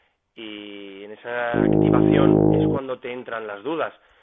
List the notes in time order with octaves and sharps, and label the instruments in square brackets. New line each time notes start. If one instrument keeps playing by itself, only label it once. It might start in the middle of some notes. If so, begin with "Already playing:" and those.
[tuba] G#1